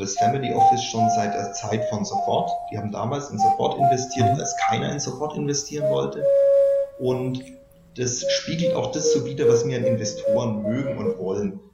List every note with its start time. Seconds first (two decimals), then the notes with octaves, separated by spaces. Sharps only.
0.17 F5
0.58 G5
0.98 F5
1.78 D#5
2.13 G5
2.19 F5
3.39 G5
3.80 F5
4.20 F5
4.60 G5
5.81 D#5
6.21 C#5
8.22 C#5
8.62 C5
9.03 A#4
9.43 A#4
9.83 C5
10.24 C#5
10.64 D#5
10.84 C#5
11.04 A#4